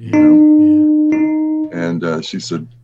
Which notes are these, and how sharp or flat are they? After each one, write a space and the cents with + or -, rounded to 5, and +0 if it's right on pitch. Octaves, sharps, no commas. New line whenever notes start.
D#4 -40
D#4 -5